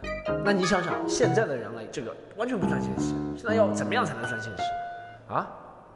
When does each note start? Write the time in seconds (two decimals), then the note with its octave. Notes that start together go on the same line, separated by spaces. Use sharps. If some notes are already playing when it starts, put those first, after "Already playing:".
0.03 G1 D#5 B6 D7
0.25 C#2 D#3 G#3 C5 D#5 F6
0.45 C#4 E4
0.63 D6 D#6 G#6 A6 C#7
0.90 E4 F4 G#4 A#4
1.23 C3 E4 F#5
2.62 C2
2.97 D2
3.48 G#2
4.23 F#6
4.59 F5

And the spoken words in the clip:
那你想想，现在的人类这个完全不算信息，现在要怎么样才能算信息？啊？